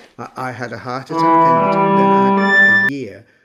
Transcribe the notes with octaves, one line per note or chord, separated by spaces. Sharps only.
E3
G3
A6